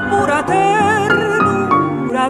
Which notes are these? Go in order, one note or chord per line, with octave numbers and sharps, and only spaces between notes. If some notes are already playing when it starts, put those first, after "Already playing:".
Already playing: G2 F#6
A1
E3
G2
E3 F6
G2 D#6
D3 C#6